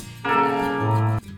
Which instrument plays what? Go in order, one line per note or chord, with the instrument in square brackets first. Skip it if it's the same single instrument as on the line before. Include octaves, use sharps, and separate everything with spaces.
[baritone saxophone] C#3 [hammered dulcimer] A#3 A4 [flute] A#5
[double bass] A2